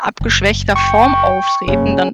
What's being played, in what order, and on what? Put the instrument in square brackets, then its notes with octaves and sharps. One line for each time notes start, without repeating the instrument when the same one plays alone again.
[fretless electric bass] F#1
[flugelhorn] G5 [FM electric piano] C#6
[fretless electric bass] F1 F#2 A#3 [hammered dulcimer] C#3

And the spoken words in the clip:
abgeschwächter Form auftreten, dann